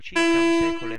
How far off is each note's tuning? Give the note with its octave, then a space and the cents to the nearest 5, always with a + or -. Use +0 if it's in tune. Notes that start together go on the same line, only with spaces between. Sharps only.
E4 +25